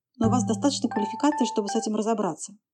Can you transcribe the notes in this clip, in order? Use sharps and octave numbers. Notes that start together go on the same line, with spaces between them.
A2 G3 G5
G5
A5
A5
G5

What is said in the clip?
но у вас достаточно квалификации, чтобы с этим разобраться.